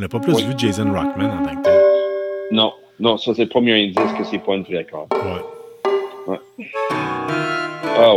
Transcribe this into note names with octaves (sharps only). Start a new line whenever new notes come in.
C#4
G4 D5
A3 F#5
A4 A#4
G4
A4 C#5
F#2 B2 D#3 G#5
D#3 F4 E5 F6
A3 D4 E4 B4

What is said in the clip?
n'a pas plus vu Jason Rockman en tant que tel. Non, non, ça c'est le premier indice que c'est pas une vraie carte. Ouais. Ah